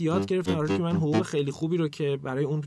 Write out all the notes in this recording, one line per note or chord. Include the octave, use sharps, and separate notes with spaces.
G2
F#2
G2
G2
A2